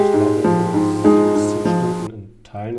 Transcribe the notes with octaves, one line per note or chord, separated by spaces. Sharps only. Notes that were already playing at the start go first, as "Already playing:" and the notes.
Already playing: G#3 G4
G#2
F3
G#2
G#3 D#4
G#2
F3